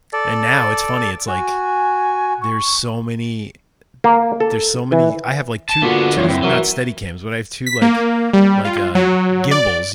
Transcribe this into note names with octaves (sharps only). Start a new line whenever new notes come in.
A4 D5
F#4 G#5
C#6
A#3
A4
E3
A5
D3 A#3 B3 F4 F#4
E2 G2 F4 C#5
F#2 C4 E4 C5
E3 F#3 F#4 A#4
B6
A#3
G3
F4
F#3
D5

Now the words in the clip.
and now it's funny. It's like there's so many. There's so many. I have like two two not Steadicams, but I have two like like uh gimbals.